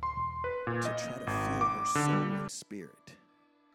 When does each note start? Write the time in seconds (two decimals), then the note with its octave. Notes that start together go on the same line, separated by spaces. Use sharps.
0.03 C6
0.44 B4
0.67 A#2
0.85 D#5
1.27 G#1
1.61 D6
1.95 D3
2.13 G3